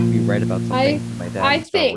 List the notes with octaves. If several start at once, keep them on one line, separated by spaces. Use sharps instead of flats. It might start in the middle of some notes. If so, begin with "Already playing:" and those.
Already playing: A#2 F3